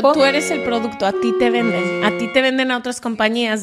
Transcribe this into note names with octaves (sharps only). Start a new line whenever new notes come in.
F#2 C#5 F5
C#4
F#4 G4
F3 F5 C#6